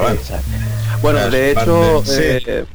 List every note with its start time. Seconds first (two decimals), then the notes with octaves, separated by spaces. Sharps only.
0.12 C2
0.47 A2
1.55 G#2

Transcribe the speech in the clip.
bueno. Bueno, de hecho, eh,